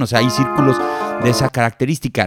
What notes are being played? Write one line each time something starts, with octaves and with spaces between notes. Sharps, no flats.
G#3 F4
G#4
D4
D3
G#3
A2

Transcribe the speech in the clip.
O sea, hay círculos de esa característica.